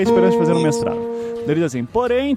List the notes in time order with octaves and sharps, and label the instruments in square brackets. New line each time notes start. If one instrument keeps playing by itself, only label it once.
[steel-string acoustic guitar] A#3 A#4